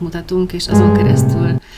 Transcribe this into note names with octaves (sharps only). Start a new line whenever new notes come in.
G2 G#3
A2 C3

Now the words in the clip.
mutatunk, és azon keresztül